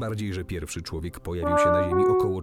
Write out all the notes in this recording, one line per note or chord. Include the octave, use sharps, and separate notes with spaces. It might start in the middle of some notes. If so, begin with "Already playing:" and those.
D4
F#4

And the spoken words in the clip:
bardziej, że pierwszy człowiek pojawił się na Ziemi około